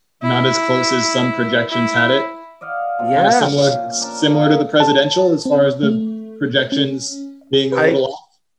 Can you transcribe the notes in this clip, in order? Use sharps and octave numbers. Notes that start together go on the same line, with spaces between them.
E4
E4
D5 D#5 F5 F#5
B2 F3 F4 A4
A#2 C#4
C#4 D4 A#4 A5
A#3 F4 D#5
A5
C4
A3
C#4
G#4
B4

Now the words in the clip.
not as close as some projections had it. Yeah, similar similar to the presidential as far as the projections being a I, little off.